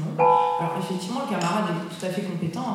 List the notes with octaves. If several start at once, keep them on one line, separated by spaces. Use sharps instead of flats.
B4 F#5 G#5 A5 B5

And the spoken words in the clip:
non. Alors effectivement, le camarade est tout à fait compétent.